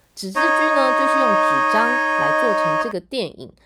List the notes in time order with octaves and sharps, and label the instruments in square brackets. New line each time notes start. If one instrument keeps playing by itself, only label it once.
[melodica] D#4 C#5 D#5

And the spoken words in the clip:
纸质居呢，就是用纸张来做成这个电影。